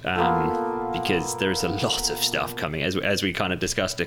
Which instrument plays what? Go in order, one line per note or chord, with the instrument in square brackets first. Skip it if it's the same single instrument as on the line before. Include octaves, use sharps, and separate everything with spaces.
[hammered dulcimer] A#3 B3 F4 A4